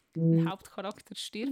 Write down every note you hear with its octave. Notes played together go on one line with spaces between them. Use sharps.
E3